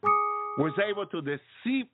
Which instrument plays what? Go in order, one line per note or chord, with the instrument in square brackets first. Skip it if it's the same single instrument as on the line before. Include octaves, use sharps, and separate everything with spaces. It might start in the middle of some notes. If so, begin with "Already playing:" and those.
[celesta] G#4 G#5 D6 D#6 C#7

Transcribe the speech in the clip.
was able to deceive